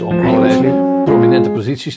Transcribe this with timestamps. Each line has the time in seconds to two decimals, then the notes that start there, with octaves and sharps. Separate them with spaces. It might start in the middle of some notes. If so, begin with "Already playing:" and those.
Already playing: F3
0.11 F3
0.23 F#3 C4
0.65 C#4
1.07 G#3 F4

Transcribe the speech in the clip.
om Heel allerlei slim. prominente posities